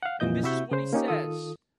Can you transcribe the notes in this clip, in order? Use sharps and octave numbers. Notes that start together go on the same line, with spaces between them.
F5 F#5
F2 A#2 E3 D#5 G6
C3 E4 F#4 E5 C#6 G6
C#3 C5
A#3 C#4 D#4 G4
D#3 F4 A4 D#6